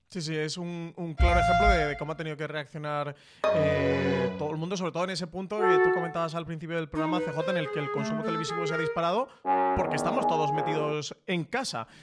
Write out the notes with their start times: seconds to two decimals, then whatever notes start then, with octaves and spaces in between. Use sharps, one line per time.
1.20 A1 F5
3.44 F#2 B4 D#5
5.59 F#4 A4
6.95 D#4
7.14 B4
7.38 C5
7.64 G#4
7.77 G#4
7.96 A3
8.22 A4
8.48 G#4
8.68 A#4
9.45 F#2 C#4
9.78 E2 D#3
10.21 G#4
10.53 A#1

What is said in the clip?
Sí, sí, es un, un claro ejemplo de, de cómo ha tenido que reaccionar eh, todo el mundo, sobre todo en ese punto que tú comentabas al principio del programa, CJ, en el que el consumo televisivo se ha disparado porque estamos todos metidos en casa.